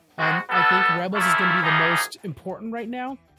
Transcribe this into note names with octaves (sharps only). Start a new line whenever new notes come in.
G#2 G#3 C4 F#4
G3 B3 A4
F3 A3 A#3 C#4 E4
F#2 E3 F3 D#4 G4 G#4